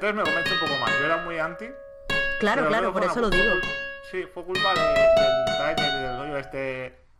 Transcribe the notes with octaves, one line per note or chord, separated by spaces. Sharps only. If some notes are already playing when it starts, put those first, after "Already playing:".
C#5
D#5
D#5
C#5
C#5
C#5
C#5
D#5
E5
E5
F#5
F#5
F#5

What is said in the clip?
E3 me convence un poco más. Yo era muy anti, Claro, claro, por eso una- lo digo. Sí, fue culpa de- del trailer y del rollo este